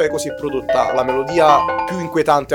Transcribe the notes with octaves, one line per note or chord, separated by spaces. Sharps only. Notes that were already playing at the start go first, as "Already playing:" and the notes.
Already playing: D5
D4
C5
D4
C5 E5
G5
C5
A5
C5 A5
C5 G5
A5
E4 C6
A5
C5 G5
A5
C5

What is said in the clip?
eco si è prodotta la melodia più inquietante